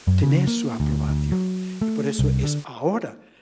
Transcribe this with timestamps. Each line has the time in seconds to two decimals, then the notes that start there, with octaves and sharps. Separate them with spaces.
0.07 F#2
0.23 C#3
0.47 A#3
0.80 D2
1.09 D2
1.32 F#3
1.82 A3
2.19 C2
2.44 D3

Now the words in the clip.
tener su aprobación. Y por eso es ahora